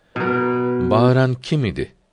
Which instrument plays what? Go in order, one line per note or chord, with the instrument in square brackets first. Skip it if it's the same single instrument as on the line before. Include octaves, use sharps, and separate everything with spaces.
[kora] B2 A#4 [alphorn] B4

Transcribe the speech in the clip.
Bağıran kim idi